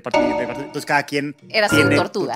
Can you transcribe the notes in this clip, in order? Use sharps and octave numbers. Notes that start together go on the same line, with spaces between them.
D4 D#4 F#5
A1 F6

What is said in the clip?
parte, de parte, entonces cada quien Era tiene... su tortuga.